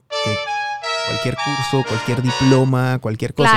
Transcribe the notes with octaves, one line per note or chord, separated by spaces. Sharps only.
A4 D5
G#5
A#4 E5
G#5 A#5 D6
G#3 A#3 D4 F4 A#4
F#4 A4 B4 C#5 D5 A#5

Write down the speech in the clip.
que cualquier curso, cualquier diploma, cualquier cosa.